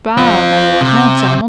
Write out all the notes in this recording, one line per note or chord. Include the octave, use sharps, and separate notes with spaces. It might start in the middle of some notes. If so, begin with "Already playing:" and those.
C4 F4
C3